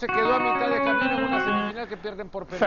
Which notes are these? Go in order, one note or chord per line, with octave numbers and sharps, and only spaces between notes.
F#4
D#4
F#4
C#4
C#4
B4
C4
C4
F#4
G#3